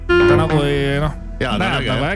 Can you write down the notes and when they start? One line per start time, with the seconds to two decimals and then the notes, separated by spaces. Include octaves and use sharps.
0.09 F2 F4
0.20 G2
0.29 G#2
0.40 C#3
0.50 D#3
0.63 E3
0.77 E3
0.91 F#3
1.04 G3
1.18 A3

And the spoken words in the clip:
ta nagu ei noh, Jaa, ta on näeb äge, nagu jah.